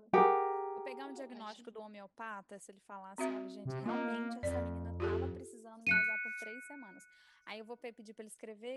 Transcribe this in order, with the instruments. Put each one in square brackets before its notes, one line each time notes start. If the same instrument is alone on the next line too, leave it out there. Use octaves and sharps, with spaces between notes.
[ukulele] G4 G#4 A#4 F#5
[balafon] C4 F#4 E5
[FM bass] C3
[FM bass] A#3 [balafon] F4 D#5
[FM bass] F2 [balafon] D5
[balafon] F4 G4 A4
[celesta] F#6 C#7 D#7